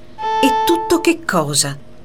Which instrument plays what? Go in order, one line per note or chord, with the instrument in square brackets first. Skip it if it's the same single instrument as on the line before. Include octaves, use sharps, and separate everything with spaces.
[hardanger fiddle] A4